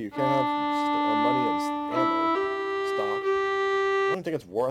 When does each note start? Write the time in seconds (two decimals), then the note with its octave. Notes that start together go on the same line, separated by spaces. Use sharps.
0.15 D4
1.91 E4
2.35 G4
3.24 G4